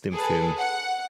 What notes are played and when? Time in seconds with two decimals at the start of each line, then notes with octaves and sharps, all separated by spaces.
0.14 G#4 A4 B4
0.57 F#5